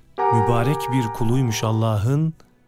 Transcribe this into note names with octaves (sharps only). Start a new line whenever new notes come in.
G4 A#4 F#5 G#5 A#5 D6